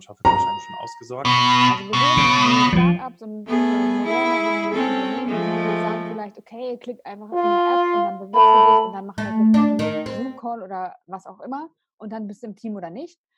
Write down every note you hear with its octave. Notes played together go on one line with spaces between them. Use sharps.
A#5
B2
B2
C#3
F3 F#3
A3 B3 G#4
E4 G#4
C4 C#4 A4
F3 G#3 A3
F4
A3 B5
A3
D4
D#3
C4